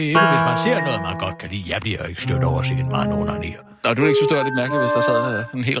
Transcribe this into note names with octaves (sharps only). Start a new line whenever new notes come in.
E3 A#4 C#6 G6 G#6
A#6
C3
G#3
G#4 A5
G6
D4 C6